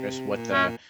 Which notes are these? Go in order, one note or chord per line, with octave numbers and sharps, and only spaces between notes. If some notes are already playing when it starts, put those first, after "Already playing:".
Already playing: C3
A#2
C#4